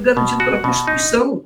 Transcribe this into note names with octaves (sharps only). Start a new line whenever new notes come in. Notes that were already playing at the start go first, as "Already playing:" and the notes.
B2
F#4
B2
D#4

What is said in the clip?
garantido pela Constituição.